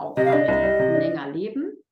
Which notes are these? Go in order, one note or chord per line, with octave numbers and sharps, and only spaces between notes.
C3 D#5
F5
D4 D#5
C2
G3
C3
D4